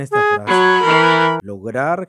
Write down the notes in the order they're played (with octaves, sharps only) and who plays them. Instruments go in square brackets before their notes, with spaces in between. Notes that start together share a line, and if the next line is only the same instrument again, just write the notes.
[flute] G#4
[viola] F#3 C#5 [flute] B5
[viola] E3 A#4